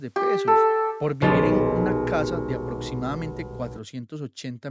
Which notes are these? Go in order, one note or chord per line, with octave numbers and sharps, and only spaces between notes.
G4
A4
D#1 B1 G#3 F4 G4 A6